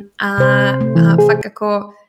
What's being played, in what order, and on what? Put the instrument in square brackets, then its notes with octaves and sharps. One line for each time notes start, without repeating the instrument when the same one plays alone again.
[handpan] C3 C5
A3
[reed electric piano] E3
G#4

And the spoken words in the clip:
a, a fakt ako